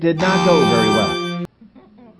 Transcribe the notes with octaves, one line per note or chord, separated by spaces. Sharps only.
D#2 F3 G4 D6 G6